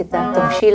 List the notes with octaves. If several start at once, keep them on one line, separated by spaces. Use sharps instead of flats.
G#3 B3
F#3 A#3